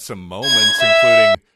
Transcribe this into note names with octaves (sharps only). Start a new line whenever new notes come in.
G#6
E5